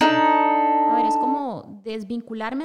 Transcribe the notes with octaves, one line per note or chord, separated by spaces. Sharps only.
D4 D#4 A4